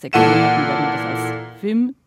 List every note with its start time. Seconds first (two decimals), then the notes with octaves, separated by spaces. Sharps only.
0.13 A#2 E3 A4 F#5 D#7 E7